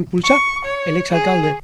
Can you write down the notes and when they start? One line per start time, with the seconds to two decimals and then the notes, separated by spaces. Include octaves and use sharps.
0.24 C#6
0.65 C#5
1.12 G#4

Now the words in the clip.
impulsar l'exalcalde